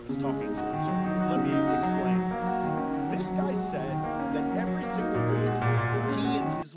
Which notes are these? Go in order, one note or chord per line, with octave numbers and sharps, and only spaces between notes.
C#3
G#3
D#4
F#4
D#3
F#3
D#4
F#4
C#3
D#4
F#4
F#3
F#3
F#3
A#3
F#4
D#3
C#4
F#4
F#3
F#3
G#3
F#4
D#3
D#3
A#3
C#4
F#4
F#3
F#3
A#3
D#4
A#2
G#3
F#4
A#2
A#2
G#3
C#4
F#4
D#3